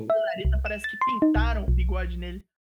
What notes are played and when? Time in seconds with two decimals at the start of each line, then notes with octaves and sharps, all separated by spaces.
0.10 E5
0.45 C2
0.66 E7
0.84 A6
1.01 C6
1.22 D#4
1.36 B1
1.68 B1